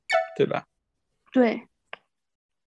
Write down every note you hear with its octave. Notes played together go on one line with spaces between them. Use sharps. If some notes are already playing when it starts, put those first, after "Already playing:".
E5 F#5 A6 C#7